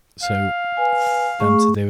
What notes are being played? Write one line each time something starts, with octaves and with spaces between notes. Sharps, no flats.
F5
B4 G#5
A3 G#4 C#6